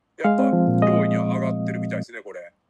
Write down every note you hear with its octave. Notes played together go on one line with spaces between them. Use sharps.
G#3 F5
C4
F3
A#2
G#3 D#5